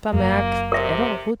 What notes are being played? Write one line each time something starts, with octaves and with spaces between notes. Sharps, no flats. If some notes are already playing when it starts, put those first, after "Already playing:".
F#1 F#2 A#3
C3 A#4 E5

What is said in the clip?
bare mærke, er der overhovedet